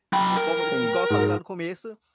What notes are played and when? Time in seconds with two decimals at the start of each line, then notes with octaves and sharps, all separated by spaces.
0.13 F#3 G5 B5
0.37 A#4
1.10 G#2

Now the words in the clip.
Como, igual eu falei lá no começo,